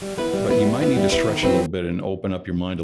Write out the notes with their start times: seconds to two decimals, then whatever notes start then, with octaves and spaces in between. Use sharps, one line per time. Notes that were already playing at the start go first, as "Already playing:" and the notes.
0.02 G3
0.18 B3 E4 B4
0.34 G3
0.49 B3 E4 B4
0.65 G3
0.81 B3 E4 B4
0.97 G3
1.12 B3 E4 B4
1.29 D#3
1.43 F#3 C4 E4 B4